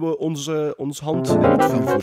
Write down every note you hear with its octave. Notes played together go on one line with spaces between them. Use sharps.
C3
F2 A#2 G#3 A3 D4
G3 G#3 A#3 C4 C#4
D#3 C4 G4 B4
C3
C#4 F#4 B4 C5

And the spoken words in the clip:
we onze, onze hand Dat- in het vuur Ja, voor